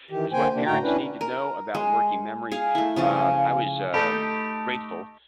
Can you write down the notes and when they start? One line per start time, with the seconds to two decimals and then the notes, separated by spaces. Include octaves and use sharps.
0.10 D#3 E3 G4
0.32 D3 A#3 C5 G5 G#5
0.53 C3 A#3 D4
0.66 A2 D3 A3 F#4 G5 A#5
0.83 C#4 D4 E4 B4
1.21 A#4
1.75 G#3
2.52 G#4 F5
2.75 A3 E4
2.96 C#3 F3 C#4
3.94 A3 D#4 G4 A4 A5 B5